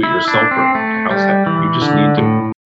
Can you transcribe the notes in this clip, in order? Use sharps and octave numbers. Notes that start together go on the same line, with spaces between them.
E4
D4
C4
A3
G3
E3
D3
A2